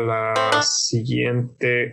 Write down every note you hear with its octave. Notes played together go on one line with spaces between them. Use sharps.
C4
D4